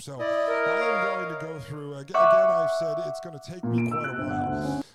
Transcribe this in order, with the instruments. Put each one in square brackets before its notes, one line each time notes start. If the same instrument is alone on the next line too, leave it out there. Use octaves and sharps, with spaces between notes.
[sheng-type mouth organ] E4 D#5 [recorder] D5
[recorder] A#4
[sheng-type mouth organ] C#5 D#5 F5
[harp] E5 F#5 C#6 D6 F#6
[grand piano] A#2
D7
E6
F#6
G1
F#5
D2
C#4